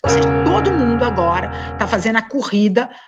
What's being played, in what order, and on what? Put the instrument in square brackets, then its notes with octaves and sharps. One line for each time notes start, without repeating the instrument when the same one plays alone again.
[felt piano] E1 C#3 A#4